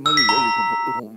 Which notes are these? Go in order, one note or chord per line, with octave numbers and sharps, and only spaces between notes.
E6
B6
A#5